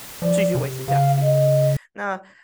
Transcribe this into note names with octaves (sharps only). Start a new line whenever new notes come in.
F3 D5
C3
C#3 F5
D#5